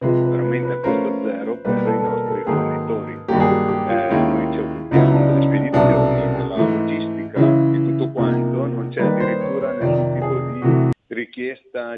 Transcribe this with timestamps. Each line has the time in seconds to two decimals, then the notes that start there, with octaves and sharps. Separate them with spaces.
0.01 C3 F3 G#3 B4
0.22 B4
0.42 B4
0.63 B4
0.83 F3 A3 C#4 F4 A#4 C5
1.65 B2 G3 A#3 B4
1.86 A4
1.99 A4
2.05 A#4
2.26 A4
2.47 G#2 D#3 F#3 A#3 G#4
3.28 G2 D#3 F#3 A#3 G4
3.40 G#4
3.49 G4
3.68 G4
3.89 F4
4.09 D#2 D#3 G#3 C#4 E4
4.91 C#2 C#3 F#3 B3 D#4 E4
5.12 D4
5.32 C#4
5.52 D4
5.72 C2 B2 F#3 B3 D4 G#4
5.94 A4
6.14 A#4
6.34 G#4
6.55 G#2 E3 A3 A4
7.36 C#3 E3 G#3 C#4 E4
8.17 E2 C3 F3 A#3 D#4 A#4
8.99 D#3 G3 A#3 D#4 B4
9.20 C5
9.41 C#5
9.60 C#5
9.80 F2 C3 D#3 D5
10.22 G#4
10.62 C3 E3 A3 F#4